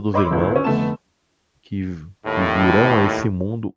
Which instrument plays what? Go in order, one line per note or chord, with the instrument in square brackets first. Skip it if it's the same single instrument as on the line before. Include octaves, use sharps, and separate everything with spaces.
[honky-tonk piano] C#5 D#5 B5 C6 D6 E6
G1 C#2 A2
C4 C#4
F1 D3 A3 B3 A5 E7
[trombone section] D#2 A2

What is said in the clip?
dos irmãos que, que virão a esse mundo